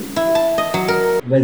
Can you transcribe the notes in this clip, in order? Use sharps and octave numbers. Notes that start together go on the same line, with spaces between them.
E4
A5
D#5
F#3
A#4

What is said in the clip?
بوده و